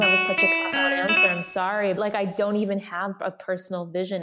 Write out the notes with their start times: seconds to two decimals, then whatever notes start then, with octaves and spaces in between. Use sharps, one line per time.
0.02 F#4
0.38 E4
0.73 C#4
1.09 E4
1.17 F#4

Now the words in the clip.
that was such a cop out answer. I'm sorry. Like I don't even have a personal vision.